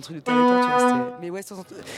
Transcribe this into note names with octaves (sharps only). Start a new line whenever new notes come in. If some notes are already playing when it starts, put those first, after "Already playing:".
B3